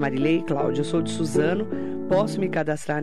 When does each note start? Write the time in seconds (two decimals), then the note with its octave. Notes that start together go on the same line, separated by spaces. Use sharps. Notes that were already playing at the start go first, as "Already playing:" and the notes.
Already playing: A3 A4
0.21 E4
0.59 E3 A4
0.97 A2
1.34 F#3 A4
1.72 C#4
2.10 D#3